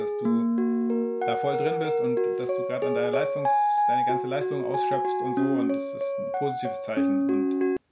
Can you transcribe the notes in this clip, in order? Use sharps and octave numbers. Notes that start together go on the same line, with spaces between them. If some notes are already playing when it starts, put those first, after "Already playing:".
Already playing: G#4
A#3
F#4
A#4
F#5
A#4
A#4
F#4
C#5
G#4
C#5
G#5
G#5
F#4
F#4
G#5
F#4
C#4
C#5
C#5
F#5
C#5
C#4
F#4
F#4